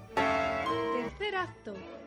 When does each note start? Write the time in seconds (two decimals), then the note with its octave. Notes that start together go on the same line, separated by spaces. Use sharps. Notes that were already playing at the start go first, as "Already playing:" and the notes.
0.17 F1 C#4 A4 C#5 E5 F5 G5
0.66 E4 A#4 C6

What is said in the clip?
Tercer acto,